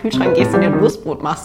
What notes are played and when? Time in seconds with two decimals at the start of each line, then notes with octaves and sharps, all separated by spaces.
0.13 C3
0.26 B4
0.40 A2
0.53 G3
0.73 D#3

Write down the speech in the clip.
Kühlschrank gehst und dir ein Wurstbrot machst.